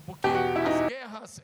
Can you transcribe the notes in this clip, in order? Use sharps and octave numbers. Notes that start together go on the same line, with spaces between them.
E2 B2 G4
F#4
E4
D#4